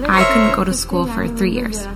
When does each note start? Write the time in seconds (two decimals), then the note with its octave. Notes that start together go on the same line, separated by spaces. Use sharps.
0.12 C5
0.15 C#5
0.18 A#4
0.20 E5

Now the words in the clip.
I couldn't go to school for three years.